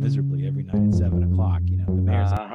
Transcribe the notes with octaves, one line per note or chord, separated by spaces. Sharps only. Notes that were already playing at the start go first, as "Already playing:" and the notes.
Already playing: C#3
G#2
F2
F2
F#2
F2
F#2
F#2